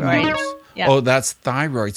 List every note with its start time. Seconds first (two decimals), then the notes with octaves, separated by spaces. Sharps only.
0.13 D4
0.23 D#4
0.34 C#5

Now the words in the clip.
thyroid. Yeah. Oh, that's thyroid.